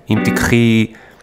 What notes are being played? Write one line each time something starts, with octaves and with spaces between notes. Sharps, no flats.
F#3 B3 D4 G4